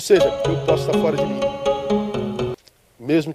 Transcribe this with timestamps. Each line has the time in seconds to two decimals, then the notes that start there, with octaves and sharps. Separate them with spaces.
0.16 E5
0.20 C#4 C#5
0.45 C#3 B4
0.69 C#3 F#4
0.93 G#3 F#4
1.18 C#4
1.42 C#4
1.66 C#4 G#4
1.90 G#3
2.14 B2
2.39 B2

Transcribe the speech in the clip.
seja, eu posso estar fora de mim, mesmo